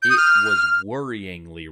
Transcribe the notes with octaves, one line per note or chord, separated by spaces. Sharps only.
G6
D#6
F6